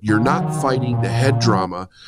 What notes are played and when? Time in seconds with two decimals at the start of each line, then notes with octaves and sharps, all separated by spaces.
0.08 C#3
0.25 F#3
0.41 D#3
0.59 C#3
0.76 A#2
0.93 A#2
1.09 A#2
1.26 A#2
1.43 F#3